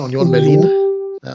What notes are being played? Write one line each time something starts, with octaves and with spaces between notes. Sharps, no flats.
G4